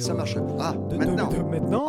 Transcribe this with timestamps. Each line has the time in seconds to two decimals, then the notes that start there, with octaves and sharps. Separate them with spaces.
0.05 G2
0.36 D3 F3 A3 C4
0.67 G2
0.98 D3 F3 A3 C4
1.30 G2
1.60 F3 A3 C4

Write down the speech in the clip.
ça euh, marcherait pas. Ah, de, maintenant. de maintenant.